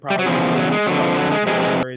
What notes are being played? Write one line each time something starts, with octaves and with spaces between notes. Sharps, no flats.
G3
F#3
E2 C#3 F3
F#3
G#3
F2 D3 F#3
F3
F#3
G#3
F2 C3 E3 G#3
G#3